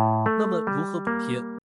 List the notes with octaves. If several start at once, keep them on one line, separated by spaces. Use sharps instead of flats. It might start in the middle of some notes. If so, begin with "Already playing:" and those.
Already playing: A2
A3
G3
A#3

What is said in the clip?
那么，如何补贴？